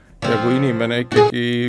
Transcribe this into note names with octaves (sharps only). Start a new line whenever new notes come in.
F3 C4
F#4 G#4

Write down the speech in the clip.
ja kui inimene ikkagi